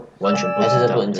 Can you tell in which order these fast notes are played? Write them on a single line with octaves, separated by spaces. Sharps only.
E6 D5 G#5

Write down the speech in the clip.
完全不知道，